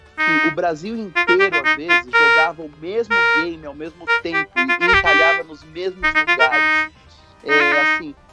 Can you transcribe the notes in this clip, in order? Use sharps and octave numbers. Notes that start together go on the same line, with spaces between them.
D#4
F4
A#4
G4
F4
D#4
F4
A#4
A#4
A#4
G4
F4
F4
F4
A#4
G4
G4
D#4
D#4
F4
A#4
D#4
D#4
F4
D#4